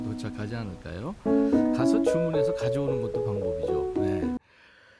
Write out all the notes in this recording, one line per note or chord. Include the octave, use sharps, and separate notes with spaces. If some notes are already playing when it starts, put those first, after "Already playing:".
Already playing: B3 D#4
A3 C#4
B3 D#4
C#4 E4
B4 D#5
A4 C#5
A4 C#5
G#4 B4
G#4 B4
B4
A4 C#5
B4
F#4 A4
D#4 F#4
B3